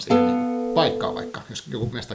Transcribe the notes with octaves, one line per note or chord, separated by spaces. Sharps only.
B3 A4 F5